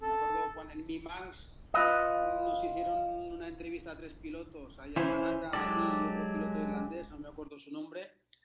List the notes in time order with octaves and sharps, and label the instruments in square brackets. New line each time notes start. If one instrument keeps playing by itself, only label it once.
[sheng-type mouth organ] A4
[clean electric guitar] F4 B4 D#5
[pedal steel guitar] E3 C#4 E4 C5
F#3 G#3 G4 A4 D5